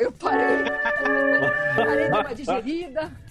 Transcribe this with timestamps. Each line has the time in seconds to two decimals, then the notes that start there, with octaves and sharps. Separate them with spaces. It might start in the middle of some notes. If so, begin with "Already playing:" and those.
0.22 C#4 F#4 A4 D5
0.98 C#4 G#4 C#5
1.75 D4 A4 C#5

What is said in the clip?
Eu parei. parei de uma digerida.